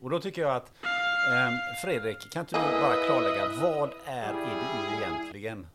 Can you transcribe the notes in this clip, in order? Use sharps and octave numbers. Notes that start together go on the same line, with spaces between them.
F5
A#3 E4 G#4 B4 D#5 E5
G3 E4 G#4